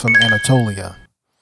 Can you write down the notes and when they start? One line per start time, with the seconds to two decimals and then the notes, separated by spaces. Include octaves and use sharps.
0.08 C#7
0.15 G#6
0.22 G7
0.29 G#6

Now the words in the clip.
from Anatolia.